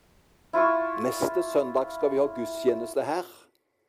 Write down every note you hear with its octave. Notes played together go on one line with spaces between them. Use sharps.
E4 F4 C6 C#6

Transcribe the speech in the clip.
Neste søndag skal vi ha gudstjeneste her.